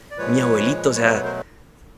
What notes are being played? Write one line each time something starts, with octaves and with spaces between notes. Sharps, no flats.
D5
A#2 F3 G#3 B4 C#5
B2 F#3 A3 B4 C#5
A#4 C5
B4 C#5
A#4 C5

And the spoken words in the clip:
mi abuelito, o sea,